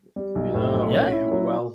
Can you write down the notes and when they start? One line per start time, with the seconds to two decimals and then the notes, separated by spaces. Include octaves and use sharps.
0.16 G3
0.35 B1
0.54 A2
0.73 B1
0.93 C#4
1.12 E4
1.32 F#3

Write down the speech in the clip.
You know, are, we, are we well?